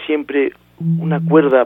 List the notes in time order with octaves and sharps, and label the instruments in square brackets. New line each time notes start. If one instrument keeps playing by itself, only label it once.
[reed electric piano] E3